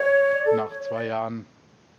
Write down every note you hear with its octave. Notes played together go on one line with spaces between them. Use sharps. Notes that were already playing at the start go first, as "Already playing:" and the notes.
Already playing: C#5
D5
A4
C#5
C#5
D5